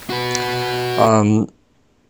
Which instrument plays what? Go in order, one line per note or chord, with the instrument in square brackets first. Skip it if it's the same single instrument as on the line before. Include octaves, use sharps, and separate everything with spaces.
[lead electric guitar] F#4 B4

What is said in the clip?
嗯，